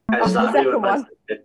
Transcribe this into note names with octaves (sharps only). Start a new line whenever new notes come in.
A3
F#3
A3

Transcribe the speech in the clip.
After the like, we second one.